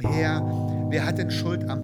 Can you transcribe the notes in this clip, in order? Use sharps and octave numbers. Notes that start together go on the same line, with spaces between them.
G#2 B2 D#3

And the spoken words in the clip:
her? Wer hat denn Schuld am